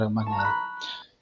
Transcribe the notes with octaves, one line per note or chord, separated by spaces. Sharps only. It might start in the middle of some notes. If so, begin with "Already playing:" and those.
C#6
A5
A#5
F#6
B5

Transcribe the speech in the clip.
a más nada.